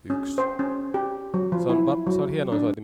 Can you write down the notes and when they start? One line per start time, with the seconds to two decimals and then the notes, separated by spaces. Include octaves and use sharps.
0.10 C#4
0.38 C5
0.59 C#4
0.94 G4
1.34 F#3
1.52 F3
1.70 E4
2.07 F#3
2.52 D4